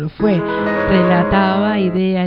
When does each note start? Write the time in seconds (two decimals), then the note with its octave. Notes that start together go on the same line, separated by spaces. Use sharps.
0.20 E3 G#4
0.38 G#3
0.48 B4
0.58 G#2
0.66 D#5
0.76 G#2 C#5
0.95 G#3
1.03 C#5
1.13 G#2
1.32 G#2 E5
1.50 G#2
1.69 G#2